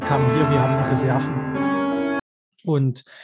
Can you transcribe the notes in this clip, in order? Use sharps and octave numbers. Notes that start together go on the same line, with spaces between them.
F2 A3
D3
F1
F1
F2
D3
F1
F1
G3 C#4
A#3
E4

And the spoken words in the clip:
kam, hier, wir haben Reserven. Und